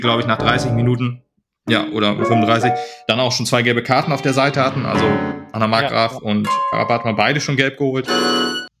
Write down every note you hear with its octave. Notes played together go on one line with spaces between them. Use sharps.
D4 D#4 D5
A1 D3 G#3
D#4
F4 B4 C#5
D#4 D5 F5
A#4 D5 F#5
G4
G#2 C#3 A3 C#4 G#4
F#2 D3 C4
C#5 C6
E2 D3 F#3 F4 F#6